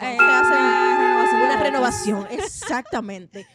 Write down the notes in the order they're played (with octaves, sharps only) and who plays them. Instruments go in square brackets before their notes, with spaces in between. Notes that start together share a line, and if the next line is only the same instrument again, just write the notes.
[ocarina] F#4 [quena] G#4 [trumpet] A5 [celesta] F6 E7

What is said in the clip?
Eh, usted hace una un- renovación de Una votos. renovación, exactamente.